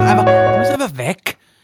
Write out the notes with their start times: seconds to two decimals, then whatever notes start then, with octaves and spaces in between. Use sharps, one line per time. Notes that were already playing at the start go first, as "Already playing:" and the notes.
Already playing: A2 F#4
0.27 C#5
0.47 C#5